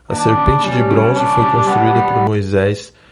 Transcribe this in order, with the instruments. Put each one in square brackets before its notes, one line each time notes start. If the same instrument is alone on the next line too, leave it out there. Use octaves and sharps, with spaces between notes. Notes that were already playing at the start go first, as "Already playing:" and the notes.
[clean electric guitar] D#2 [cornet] D4
[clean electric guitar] C#3
[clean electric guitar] G3 [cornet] C#4
[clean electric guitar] C#3
[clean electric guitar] C#3 [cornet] D4
[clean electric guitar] G3
[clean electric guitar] G3 [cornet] B3
[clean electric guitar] G3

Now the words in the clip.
A serpente de bronze foi construída por Moisés